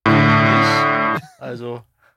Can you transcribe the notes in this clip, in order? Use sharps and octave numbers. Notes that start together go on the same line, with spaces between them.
A2 D3